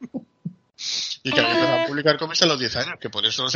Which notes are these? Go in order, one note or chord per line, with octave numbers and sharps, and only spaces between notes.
D4
F4
E4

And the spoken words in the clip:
y que había empezado a publicar cómics a los 10 años, que por eso los